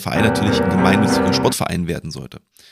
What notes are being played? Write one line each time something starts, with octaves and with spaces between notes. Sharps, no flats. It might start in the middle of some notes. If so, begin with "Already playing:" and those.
E2 C3 G3 A#3
E2 C3 G3 A#3
E2 C3 G3 A#3
E2 C3 G3 A#3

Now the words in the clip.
Verein natürlich ein gemeinnütziger Sportverein werden sollte.